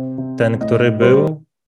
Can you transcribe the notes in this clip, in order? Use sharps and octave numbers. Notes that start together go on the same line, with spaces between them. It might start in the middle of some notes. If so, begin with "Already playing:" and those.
Already playing: C3 C4 C5
C3
A2 D#5
G3 C5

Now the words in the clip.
ten, który był,